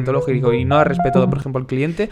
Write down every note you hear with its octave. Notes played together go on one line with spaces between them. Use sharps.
B4
C#3
A#4
F#2
F5
F3
F5
F#3
C#3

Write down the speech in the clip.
ontológico y no ha respetado, por ejemplo, al cliente.